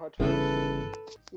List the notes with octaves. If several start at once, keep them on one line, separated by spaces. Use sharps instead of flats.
G1 C#3 E3 A4 B4